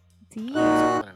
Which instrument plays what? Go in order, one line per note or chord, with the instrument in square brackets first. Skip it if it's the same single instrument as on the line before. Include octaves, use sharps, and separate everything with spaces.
[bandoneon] A#2 F#4 F#6 [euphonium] D#4